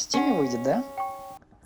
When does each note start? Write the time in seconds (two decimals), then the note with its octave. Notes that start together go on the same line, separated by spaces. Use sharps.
0.14 C#4 G4 F#5
0.98 G5 C#6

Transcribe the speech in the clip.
Стиме выйдет, да?